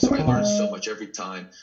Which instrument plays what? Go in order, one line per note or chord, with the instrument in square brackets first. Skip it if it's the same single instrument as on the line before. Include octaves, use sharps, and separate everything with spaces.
[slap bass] B3
C#4
D#3
B2
G#3